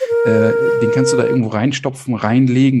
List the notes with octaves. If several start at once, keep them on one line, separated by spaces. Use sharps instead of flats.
C5
A#4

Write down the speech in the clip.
Äh, den kannst du da irgendwo reinstopfen, reinlegen.